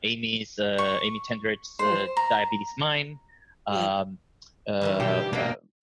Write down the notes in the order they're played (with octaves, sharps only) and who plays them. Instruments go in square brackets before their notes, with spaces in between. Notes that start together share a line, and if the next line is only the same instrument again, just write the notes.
[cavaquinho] C#6
C5
A#5
[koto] D#3 E3 G3
[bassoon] G2 [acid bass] B2 [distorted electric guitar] G4 [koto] C5
[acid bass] B2 [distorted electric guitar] A#3 [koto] D4 G5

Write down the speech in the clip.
Amy's uh, Amy Tenderich's uh, DiabetesMine um, uh, uh,